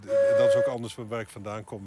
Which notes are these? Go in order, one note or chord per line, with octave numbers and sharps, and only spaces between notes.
C#5